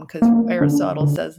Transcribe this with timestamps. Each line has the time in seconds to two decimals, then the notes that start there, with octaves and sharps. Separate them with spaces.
0.22 A#3
0.61 D3
1.01 D3